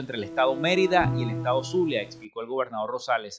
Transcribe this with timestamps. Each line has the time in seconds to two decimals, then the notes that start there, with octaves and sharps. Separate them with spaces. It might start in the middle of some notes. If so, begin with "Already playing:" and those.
0.13 E3
1.00 B2 C#4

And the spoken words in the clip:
entre el estado Mérida y el estado Zulia, explicó el gobernador Rosales.